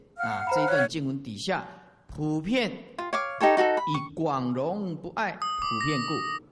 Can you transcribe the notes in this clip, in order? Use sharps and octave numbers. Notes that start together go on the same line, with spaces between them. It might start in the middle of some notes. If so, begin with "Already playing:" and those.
F5 F#5 F6
C5 A#5 B5
C#5 F#6
F4
C#5 F5 D6
D#4 G4 A4 C#5
D#4 F#4 G#4 A4
B5
C#6
D#6
D6
A#6